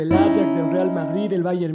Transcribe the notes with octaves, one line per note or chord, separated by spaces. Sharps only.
C#4 D#4 E4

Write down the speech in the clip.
el Ajax, el Real Madrid, el Bayern